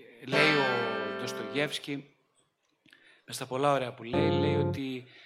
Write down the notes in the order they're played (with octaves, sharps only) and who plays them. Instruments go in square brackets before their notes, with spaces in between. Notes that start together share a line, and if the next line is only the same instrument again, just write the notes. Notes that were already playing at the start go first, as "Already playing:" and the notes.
[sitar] G3 A3 C4
[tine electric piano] G2 C#3 F3